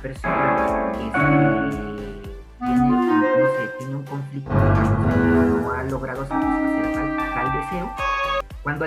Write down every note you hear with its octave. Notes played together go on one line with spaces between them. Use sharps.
G3 A3 C4 C#4 E4 G#4
D3 C#4 E4 C#5 F#5
B3
F4
D#4
C5
C5
G1 A2
E2
C#4 D#4 G4 G#5 E6
G5 A5 D6
C#5 D#6